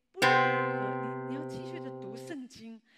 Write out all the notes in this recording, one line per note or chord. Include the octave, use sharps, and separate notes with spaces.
C3 B3 C4